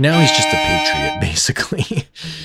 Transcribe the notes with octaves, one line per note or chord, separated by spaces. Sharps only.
D#4 G5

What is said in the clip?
Now he's just a patriot, basically.